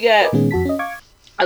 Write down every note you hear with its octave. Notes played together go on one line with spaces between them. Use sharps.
A#4 B4 D#5 G#5 D6
A#2 D#3 G#3 B3 C#4 G#4
F2 F#4 A5 B6
C#4 D#5
F5 C#6 D6 G#6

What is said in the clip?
got a